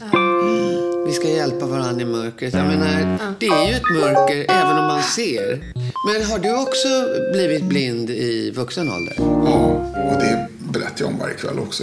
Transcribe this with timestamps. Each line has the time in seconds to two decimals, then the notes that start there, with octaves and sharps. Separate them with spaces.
0.13 F4 C5 D6
2.54 F#2
3.49 D5 D#5 G5 B5 C#6 D#6
3.65 C2
3.84 D#6 A6 A#6
3.99 G4 G#4 D5
4.15 G#4 C#5 G5
4.49 F#4
5.38 B4
5.61 A#1
5.76 B2
5.96 C6
6.20 B1
6.44 F#5
6.67 C5
7.61 F#3
8.80 D7
9.18 A#1 A#2 D#3 D4
9.56 C2 F4
9.94 G2 C#3 F5